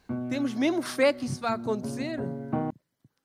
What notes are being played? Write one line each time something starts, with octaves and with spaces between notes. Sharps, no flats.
B2
A#2
B2
A#2 C#3
B2
A#2 C#3
B2 D#3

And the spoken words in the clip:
temos mesmo fé que isso vai acontecer?